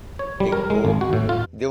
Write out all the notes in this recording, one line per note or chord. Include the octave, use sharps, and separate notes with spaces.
C#5
G3
A#4
G#3
G#1
F#4
A2
F4